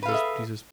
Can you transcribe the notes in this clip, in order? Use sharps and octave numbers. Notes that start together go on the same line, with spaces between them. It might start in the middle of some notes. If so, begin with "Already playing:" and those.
G#4 A4 B4 E5 F5